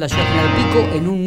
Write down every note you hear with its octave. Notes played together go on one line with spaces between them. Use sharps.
F#2 A#2 D#3 C4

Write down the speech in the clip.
la Ciudad General Pico en un